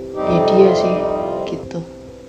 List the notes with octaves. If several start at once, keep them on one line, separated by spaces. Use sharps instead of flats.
F2 C3 G3 C4 D#4 G4
D#4
F4
D#4 G4
D#4
F4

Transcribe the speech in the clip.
ya dia sih gitu.